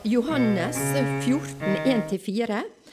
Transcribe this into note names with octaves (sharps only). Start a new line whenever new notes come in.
B2
C#3
D#3